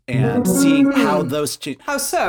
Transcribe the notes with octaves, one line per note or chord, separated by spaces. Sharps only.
C3
A#3
B3
F#3
C#4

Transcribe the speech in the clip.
and seeing hmm. how those two How so?